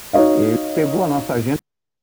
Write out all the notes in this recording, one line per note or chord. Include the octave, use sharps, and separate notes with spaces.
D#4 F#4 C#5 D#5 F5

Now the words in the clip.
Ele pegou a nossa agenda